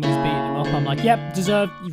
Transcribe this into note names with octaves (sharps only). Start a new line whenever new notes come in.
C#3 A#3 C#4 E4
D3 C5 C#6
D4 F5 G#5
D5 F#5 C#6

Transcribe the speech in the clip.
when he's beating him up, I'm like, "Yep, deserved. You